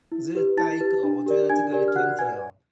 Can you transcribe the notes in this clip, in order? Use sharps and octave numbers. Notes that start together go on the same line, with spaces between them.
E4
G4 B4
E4 A5 A6
G4 B4
D4
G4 A#4 D5
D4 G#5 G#6
G4 A#4 D5
F6
F#4 F#5 F#6
B4 D5 G#5 G#6